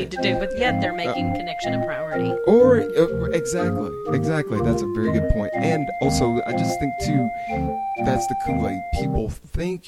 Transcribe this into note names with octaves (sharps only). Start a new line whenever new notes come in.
A#2 G#3 C4 C5
G#2 F3 G#3 C4 F5
G2 F3 C4
A#2 G#3 C4 D#5
A#2 F3 C4 A#4
G2 D#3 A#3
D2 C3 F3
G2 F3 A#3 G#4
G#2 D#3 A#3 G4
D2 C3 D#3 A#3 F4
F2 D#3 G#3 D#5
A#2 G3 C4 F5
D#2 D#3 G#3 C4 F5
A#2 F3 G#3 C4 F5
C3 G3 A#3
D2 D3 F3 C4 G5
A#2 G3 A#3 G5
D#2 D#3 G#3 C4 F5
C3 D#3 G3 C4